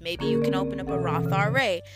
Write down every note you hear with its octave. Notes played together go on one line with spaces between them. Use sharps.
D3 A#3 C#4 G#4 A#4
C4 D5
B2 E3 C#4 A4 F#5
C#3
C3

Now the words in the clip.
Maybe you can open up a Roth IRA.